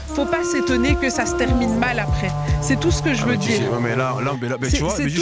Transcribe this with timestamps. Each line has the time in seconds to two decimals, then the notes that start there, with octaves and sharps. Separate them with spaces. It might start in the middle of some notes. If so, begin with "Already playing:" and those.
0.08 D#4
0.19 F4
1.14 D#4
1.21 F4
1.41 C4
1.62 F3
1.74 C3
1.83 D3
3.39 D3
3.46 C3
3.56 C3
3.66 A#2
3.81 D3
3.86 C3
4.06 C3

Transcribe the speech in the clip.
faut pas s'étonner que ça se termine mal après. C'est tout ce que je Ah, veux dire. sais, ouais, mais là, là, mais là, mais C'est tu vois, c'est mais tout ce